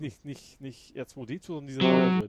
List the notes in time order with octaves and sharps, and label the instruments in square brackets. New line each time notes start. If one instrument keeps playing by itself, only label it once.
[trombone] C3 [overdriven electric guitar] F#3